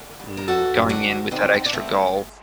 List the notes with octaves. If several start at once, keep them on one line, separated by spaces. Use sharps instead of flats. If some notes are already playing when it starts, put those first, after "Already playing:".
Already playing: D3
G2
A#4
G2 F#4 A4
G2
D4 F#4
D3
D3 C4 D#4
D3
D4
A3 C4
G2